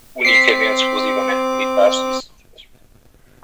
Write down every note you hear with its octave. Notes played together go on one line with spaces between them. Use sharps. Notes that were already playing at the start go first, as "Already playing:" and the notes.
C4 D6 B6 C7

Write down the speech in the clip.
unicamente, exclusivamente militares. Isso.